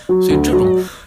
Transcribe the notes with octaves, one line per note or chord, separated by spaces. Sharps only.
F#3
D2
F#3